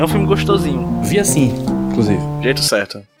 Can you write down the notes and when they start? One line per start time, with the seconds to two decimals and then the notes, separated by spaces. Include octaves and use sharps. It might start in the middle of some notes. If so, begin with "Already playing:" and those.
Already playing: D#3
0.10 D#2
0.50 F3
0.89 A#2
1.28 C3
1.67 C2
2.06 D3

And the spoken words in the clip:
É um filme gostosinho. Vi assim, inclusive. Jeito certo.